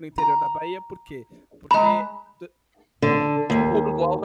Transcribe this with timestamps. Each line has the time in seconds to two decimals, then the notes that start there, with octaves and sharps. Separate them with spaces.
0.18 A#5
1.71 G#3 A#5 B5
3.02 D3
3.50 D#2